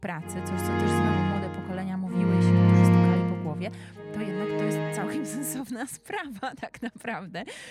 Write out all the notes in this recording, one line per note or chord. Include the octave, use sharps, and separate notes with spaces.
F#2 D#3 A#3 F4 G#4
G#2 F3 A#3
D#3 G#3 D#4 G#4